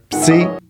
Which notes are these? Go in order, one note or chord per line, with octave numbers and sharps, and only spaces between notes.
G#2 D#3 G#3 F#5
E5
D#5
C#5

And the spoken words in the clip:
Puis tu sais,